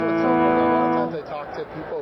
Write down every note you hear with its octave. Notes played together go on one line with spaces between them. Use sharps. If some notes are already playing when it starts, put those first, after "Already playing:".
Already playing: A2 E3
B3